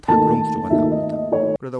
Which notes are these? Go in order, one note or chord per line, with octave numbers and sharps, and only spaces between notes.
D#2 D#3 A3 D#4 A5
D#2 D#3 A3 D#4 E5
D#5
D#5
D#3 A3 D#4 C#5